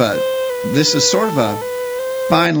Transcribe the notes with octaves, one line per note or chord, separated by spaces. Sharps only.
C5
B4
B4
A4
B4
C5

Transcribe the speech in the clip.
a this is sort of a fine